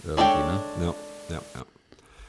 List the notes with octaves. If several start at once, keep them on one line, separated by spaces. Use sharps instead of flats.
G#3 D4 A4 C#5 G5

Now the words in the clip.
Irgendwie, ne? Ja, ja, ja.